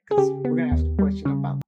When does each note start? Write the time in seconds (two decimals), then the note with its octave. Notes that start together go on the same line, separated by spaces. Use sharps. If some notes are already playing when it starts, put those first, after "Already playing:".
0.11 G#4
0.17 C#3 G4
0.45 B3
0.71 D#2
0.99 G3
1.25 C#3